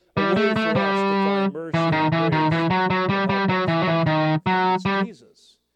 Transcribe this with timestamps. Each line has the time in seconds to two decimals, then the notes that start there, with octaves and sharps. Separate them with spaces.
0.17 G3
0.36 A3
0.56 A3
0.76 G3
1.74 E3
1.92 D#3
2.12 E3
2.32 D#3
2.52 E3
2.70 F#3
2.90 F#3
3.09 G3
3.29 G3
3.49 F#3
3.68 E3
3.82 F#3
3.88 E3
4.06 D#3
4.47 F#3
4.86 G3